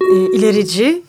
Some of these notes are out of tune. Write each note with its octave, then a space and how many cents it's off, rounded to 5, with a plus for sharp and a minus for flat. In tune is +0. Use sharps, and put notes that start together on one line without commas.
F#4 +15